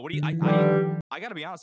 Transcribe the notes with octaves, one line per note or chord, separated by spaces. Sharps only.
D3
D#3
E3
G2 D3 D#3 F3 G3